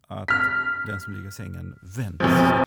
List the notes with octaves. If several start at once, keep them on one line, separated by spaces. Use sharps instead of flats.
F6 B6
F1 B1 F3